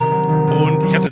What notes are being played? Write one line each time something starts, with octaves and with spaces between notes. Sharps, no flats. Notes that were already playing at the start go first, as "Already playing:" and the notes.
Already playing: C3 D#3 A#5
F#3
D#3
C3
C3
F#3